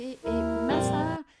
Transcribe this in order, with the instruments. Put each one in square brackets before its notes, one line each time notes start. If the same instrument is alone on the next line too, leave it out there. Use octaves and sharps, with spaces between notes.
[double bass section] D#2 [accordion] E4 A#4
[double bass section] F2 A#2 [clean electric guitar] G3 C4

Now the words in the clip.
Et ma sœur,